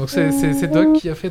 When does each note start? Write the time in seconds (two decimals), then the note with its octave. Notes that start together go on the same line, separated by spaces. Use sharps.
0.13 C#4
0.70 D#4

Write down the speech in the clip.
Donc c'est- c'est c'est Doc qui a fait.